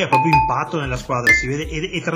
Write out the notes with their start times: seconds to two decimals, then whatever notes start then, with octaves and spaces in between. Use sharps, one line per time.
0.13 A5 D#7
0.33 A5
1.27 A6 C7